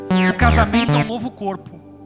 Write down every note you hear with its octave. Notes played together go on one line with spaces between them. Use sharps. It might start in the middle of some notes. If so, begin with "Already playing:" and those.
F#3
D#2
A#3
D3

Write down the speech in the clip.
O casamento é um novo corpo,